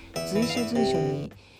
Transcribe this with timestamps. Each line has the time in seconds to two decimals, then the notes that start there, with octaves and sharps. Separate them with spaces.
0.16 E2 E5
0.36 E3
0.42 E5
0.50 F5
0.55 E2 E5
0.76 C3
0.95 E2